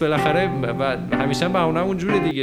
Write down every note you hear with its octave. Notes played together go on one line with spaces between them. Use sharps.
C3 F3 C4 G4
B2 B3 D4 G4
D3 A3 C4 F4